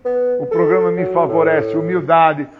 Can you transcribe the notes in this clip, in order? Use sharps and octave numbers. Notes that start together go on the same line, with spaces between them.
B3
A4
F#3
A2